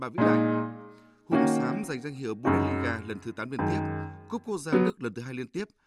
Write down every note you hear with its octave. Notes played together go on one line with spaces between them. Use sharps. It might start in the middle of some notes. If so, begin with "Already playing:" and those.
A#2 G#3 D#4
D#3 A#3 C#4 F#4
F#2 C#3 G#3 D#4 F#4
F#2 D#3 G#3
F#3 B3